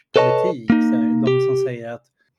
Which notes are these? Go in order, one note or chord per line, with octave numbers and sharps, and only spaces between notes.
A4 B4 C#5 D#5 A5
A#3 D#4
G4